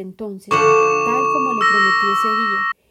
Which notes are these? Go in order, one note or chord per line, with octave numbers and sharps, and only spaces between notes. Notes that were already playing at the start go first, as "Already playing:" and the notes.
D3 F3 F#5 C#6 D6 E7
E6 A#6